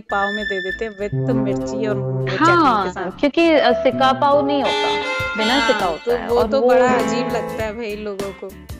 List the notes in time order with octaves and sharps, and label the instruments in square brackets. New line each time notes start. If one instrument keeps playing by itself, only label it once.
[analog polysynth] A6
C3
[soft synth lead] E5
B2
G#4
[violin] D4
[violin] C5 [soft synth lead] F6
[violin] D4 F#6
[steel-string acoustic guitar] E3 A3 C4 G#4 C5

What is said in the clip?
पाव में दे देते हैं विद मिर्ची और वो हाँ, के साथ। क्योंकि सिका पाव नहीं होता। बिना हाँ, सिका होता तो है वो तो वो... बड़ा अजीब लगता है भाई लोगों को।